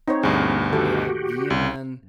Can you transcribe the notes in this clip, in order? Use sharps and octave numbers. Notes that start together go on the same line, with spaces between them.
C4 D#4 C5 C#5
D2 G2 G#4
D#3 A3 F#4 G4 A4
C2